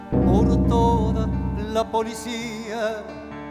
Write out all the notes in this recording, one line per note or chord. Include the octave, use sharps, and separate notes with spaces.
C2 F#2 B2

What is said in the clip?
por toda la policía.